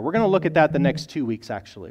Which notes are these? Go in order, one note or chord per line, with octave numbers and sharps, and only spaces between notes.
D#3
D#3
F3
D#3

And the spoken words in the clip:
We're going to look at that the next two weeks, actually.